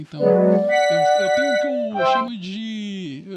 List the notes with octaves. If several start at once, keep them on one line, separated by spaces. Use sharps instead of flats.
F#3 G#3 B3 D5
F#5 B6
C5 E5 G5